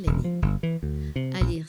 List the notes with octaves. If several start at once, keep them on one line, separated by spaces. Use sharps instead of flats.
E1
F3
G1
E3
D2
C3
A#1